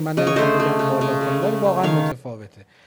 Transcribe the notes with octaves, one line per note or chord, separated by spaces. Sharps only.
C#3 D#5
C#5
A3 C5 D#5
A3
C#3
C#3
A3
A3
C#3
D#3 C#5 F5